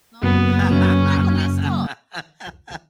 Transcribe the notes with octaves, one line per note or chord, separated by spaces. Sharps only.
F#2 C#3 F#3 A#3 B3
F#2 C#3 F#3 A#3 C#4
F#2 C#3 F#3 A#3
C#3 F#3 A#3